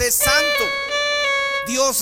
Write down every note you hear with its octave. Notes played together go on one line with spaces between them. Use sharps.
D5
C#5
D5
C#5